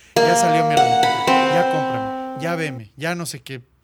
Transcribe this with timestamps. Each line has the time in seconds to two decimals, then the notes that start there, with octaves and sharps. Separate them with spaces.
0.16 A#3
0.77 F#5
1.03 B5
1.27 C4